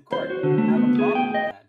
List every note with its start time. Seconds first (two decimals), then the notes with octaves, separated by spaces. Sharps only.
0.13 C5
0.30 F#4
0.43 D3
0.58 A3
0.77 B3
0.99 G#4
1.15 G5
1.35 D#5